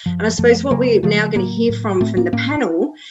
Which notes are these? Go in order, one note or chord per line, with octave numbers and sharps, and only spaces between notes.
F#2 F3
F#2 F3 A3
C#3 F#3 A#3
C#3 F3 A3
A2 F#3 A#3
A2
A2 A3 C4
A#3 C#4
A2 A#3 C#4